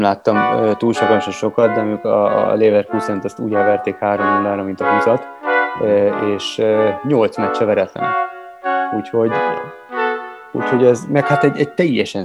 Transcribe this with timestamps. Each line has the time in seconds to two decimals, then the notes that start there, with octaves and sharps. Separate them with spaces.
0.31 F#4 B4 D5 F#5
0.95 A3 C#4 G#4 D5 F#5
1.59 F4 B4 F5
2.24 B3 F#4 C#5
2.88 A3 F4 A4
3.51 G#3 D4 F#4
4.16 G#3 C#4 F#4 C#5
4.79 C#4 F4 G#4 B4 F5
5.43 D4 F#4 B4 F5
6.07 G#3 D4 F4
6.72 D4 G#4 D5
7.36 B3 D4 F#4 A4 F5
7.99 F#4 C#5 F5
8.64 C#4 F#4 C#5 F#5
9.27 B3 F4 G#4 B4 D5
9.91 B3 F#4 A4
10.55 G#3 B3 D4
11.20 F#4 A4 F5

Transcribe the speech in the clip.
láttam túlságosan sokat, de amikor a Leverkusen-t azt úgy elverték 3-0-ra, mint a húzat, mm. és 8 meccse veretlenek. Úgyhogy, Jó. úgyhogy ez, meg hát egy, egy teljesen